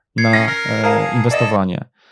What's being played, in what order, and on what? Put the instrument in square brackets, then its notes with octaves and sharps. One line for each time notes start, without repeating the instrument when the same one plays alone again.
[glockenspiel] G#6 C7 C#7
[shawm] C#4 [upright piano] A#6
[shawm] A#4
[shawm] G#4 [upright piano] A#4 F5 [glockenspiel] A5 A#5
[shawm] A4 [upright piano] D5 D#5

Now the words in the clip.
na e, inwestowanie.